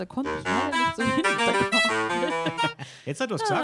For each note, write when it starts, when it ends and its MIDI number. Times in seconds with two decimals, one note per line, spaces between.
0.25 0.38 39
0.45 0.65 42
0.73 0.89 64
1.00 1.15 60
1.24 1.34 55
1.38 1.51 58
1.53 1.67 55
1.72 1.88 76
1.89 2.06 45
2.09 2.26 53
2.30 2.54 52
2.58 2.68 70